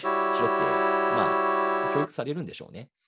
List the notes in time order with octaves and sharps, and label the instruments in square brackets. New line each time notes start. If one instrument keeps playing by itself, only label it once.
[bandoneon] G3 E4 F#4 G4 C#5 E6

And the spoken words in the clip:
しろって、まあ、教育されるんでしょうね。